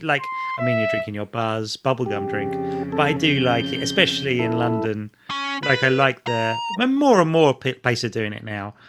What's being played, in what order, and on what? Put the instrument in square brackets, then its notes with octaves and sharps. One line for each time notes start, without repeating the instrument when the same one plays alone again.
[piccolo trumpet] C6
E5
[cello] F2 C#3 [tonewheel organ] G4
[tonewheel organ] A4
G6
E4 A4
[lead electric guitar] C#4
B4
A#5